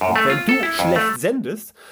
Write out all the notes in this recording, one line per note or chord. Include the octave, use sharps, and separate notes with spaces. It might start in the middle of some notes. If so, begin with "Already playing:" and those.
F#2
A3
F4
A4
E4
F2
A3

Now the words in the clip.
Und wenn du schlecht sendest,